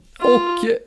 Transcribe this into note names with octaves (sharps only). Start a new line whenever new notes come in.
F4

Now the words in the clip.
och